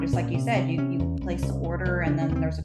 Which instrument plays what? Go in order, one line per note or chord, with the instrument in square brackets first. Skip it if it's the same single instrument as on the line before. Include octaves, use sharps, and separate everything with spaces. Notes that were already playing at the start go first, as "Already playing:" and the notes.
Already playing: [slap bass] C2 C#4
A#2
C3
C3
C3 C#4
E2
C2
C2
C2
C2
C#3 D4
C#4
D#2 B3
C4